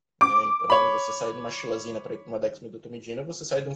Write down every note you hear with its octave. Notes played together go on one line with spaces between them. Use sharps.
D6
C#5 B5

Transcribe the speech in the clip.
Né? Então você sai de uma chilazina para ir para uma Dexmedetomidina, você sai de um